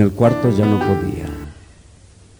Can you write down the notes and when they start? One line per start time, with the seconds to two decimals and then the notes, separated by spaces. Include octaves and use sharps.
0.25 E3 D4
0.44 G3
0.63 B3
0.81 D3 G4